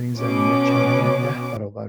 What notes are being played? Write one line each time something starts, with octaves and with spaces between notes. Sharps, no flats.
B2 B3 C#4 D6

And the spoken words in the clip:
این زمینه چندین ده برابر